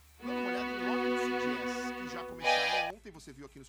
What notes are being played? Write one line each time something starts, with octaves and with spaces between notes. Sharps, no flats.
B3 F#4
B4 D5 D#5 F5 G5 G#5